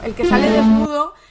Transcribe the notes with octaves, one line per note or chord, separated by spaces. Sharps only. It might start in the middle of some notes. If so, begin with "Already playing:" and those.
F4
G#3
C#4
A3